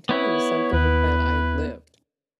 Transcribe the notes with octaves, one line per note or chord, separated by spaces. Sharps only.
B3 E4 C#5
D#2 B4